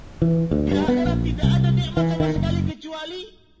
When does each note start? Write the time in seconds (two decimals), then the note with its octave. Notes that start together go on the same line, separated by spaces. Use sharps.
0.22 E3
0.51 D2
0.71 G2
0.88 B3
1.05 A#1
1.43 C2
1.97 E3
2.20 D#3
2.36 F#1